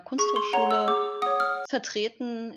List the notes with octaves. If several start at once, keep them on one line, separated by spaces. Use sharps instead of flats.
G#4 C#6
C6
C#5 F#5 A#5
E6
G#4 D6
C#5 F#5 D#6
F6